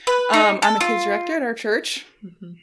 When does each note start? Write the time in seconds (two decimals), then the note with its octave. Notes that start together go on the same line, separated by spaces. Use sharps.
0.07 B4
0.33 D#4
0.62 A4
0.81 F4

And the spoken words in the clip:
um, I'm a kids director at our church, Mhm.